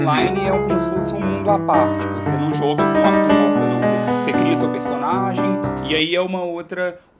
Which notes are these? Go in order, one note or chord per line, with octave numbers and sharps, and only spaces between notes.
C#2 F#4
G4
C#2
G#4
F3 E4
C#2
G2
E3
G2 D#4
G2
D3
D3
G3 E4
D#4
G3
D#4
G#3 D4
B2
G#3
B3
B2 D4
B3
B3
B2
G3 D4
C2